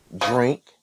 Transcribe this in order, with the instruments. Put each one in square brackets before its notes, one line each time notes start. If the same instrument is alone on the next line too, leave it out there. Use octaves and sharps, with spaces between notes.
[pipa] C#3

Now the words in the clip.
drink,